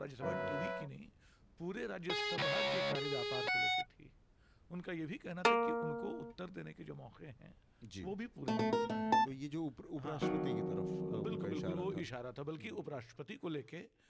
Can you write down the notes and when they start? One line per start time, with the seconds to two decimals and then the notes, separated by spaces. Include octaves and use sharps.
0.22 G1 F#2 F#3 A#4 B4 E5
2.10 G#4
2.38 C#2 C#5
2.95 G#4
3.48 F#5
5.45 A#3
8.48 A3
8.59 A3
8.73 A#4
8.90 A3
9.12 A5
10.22 F2 D#3 F#3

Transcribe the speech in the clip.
राज्यसभा टीवी की नहीं पूरे राज्यसभा के कार्य व्यापार को लेकर थी। उनका ये भी कहना था कि उनको उत्तर देने के जो मौके हैं वो भी पूरे नहीं मिल रहे हैं। तो ये जो उपराष्ट्रपति हाँ, की तरफ़ बिल्कुल बिल्कुल वो इशारा था बल्कि उपराष्ट्रपति को लेके